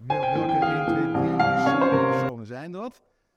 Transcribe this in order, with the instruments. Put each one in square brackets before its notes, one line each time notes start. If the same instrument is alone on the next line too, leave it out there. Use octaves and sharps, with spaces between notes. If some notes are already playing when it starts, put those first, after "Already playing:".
[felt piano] C5 [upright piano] G#5
[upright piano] G5
[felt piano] E3 [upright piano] G5
[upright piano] G5
[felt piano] G#4 [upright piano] F5
[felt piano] E3
C2
[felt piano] C2 [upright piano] F5
[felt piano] C#4 [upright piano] C#5
[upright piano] C5
[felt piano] C3 [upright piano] A#4